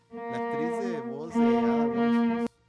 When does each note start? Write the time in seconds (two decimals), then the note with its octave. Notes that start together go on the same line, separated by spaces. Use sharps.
0.12 A#3
1.33 A#3
1.95 A#3